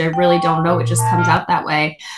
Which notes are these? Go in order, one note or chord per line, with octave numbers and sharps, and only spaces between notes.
G5
C#6
A#2
A5
F6